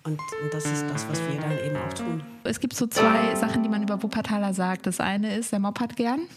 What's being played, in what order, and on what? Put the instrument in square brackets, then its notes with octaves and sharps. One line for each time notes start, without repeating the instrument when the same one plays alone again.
[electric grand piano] C6
A4
D3
A2
E3
D#3
C5
F#2
A#3
[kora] G3 A3 C4 D5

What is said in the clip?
Und, und, das ist das, was wir dann eben auch tun. Es gibt so zwei Sachen, die man über Wuppertaler sagt. Das eine ist, der Mob hat gern.